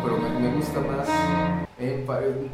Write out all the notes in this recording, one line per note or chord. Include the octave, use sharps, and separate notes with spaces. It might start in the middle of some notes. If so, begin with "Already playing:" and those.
Already playing: D#2 D3 F3 D#4
D#2 D3 F3
F2 D3 F3 D#4